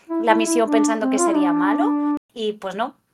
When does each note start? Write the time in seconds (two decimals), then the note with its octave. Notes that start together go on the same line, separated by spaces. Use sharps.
0.09 E4
0.28 E4
0.46 E4
0.64 D4
1.00 C4
1.18 F4
1.28 E4
1.36 D4